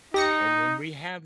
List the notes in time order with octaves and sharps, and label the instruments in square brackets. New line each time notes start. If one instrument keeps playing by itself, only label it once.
[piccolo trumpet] D#4 [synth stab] G4 A#6 C#7